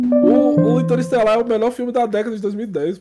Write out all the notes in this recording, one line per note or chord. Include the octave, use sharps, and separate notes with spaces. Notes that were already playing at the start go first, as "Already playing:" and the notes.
Already playing: B3
D5
D4
D5
E3 C5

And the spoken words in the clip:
o, o Interestelar é o melhor filme da década de 2010.